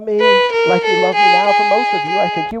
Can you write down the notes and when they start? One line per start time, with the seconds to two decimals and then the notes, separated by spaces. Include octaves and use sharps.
0.21 B4
0.52 A#4
0.84 A4
1.14 G#4
1.47 G#4
2.09 G#4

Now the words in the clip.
me like you love me now? For most of you, I think you